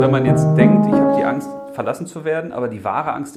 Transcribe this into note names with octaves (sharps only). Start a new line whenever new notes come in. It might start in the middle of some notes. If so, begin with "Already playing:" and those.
Already playing: C3
D#3
G#3
C#4